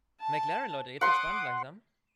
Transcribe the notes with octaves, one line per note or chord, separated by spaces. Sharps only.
A5
F#5 C6 D6 D#6